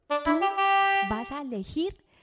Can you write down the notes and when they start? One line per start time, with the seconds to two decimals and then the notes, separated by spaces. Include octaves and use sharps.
0.10 D4
0.26 E4
0.42 G4
0.58 G4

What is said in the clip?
tú vas a elegir